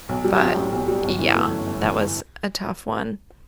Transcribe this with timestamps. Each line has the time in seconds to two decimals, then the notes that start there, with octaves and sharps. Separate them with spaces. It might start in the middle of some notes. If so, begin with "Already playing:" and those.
0.09 B1
0.24 G3
0.41 C4
0.56 A2
0.72 B1
0.88 G3
1.04 G1
1.19 E3
1.35 A3
1.51 F#2
1.67 G1
1.82 E3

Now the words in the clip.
But- No. Yeah, that was a tough one.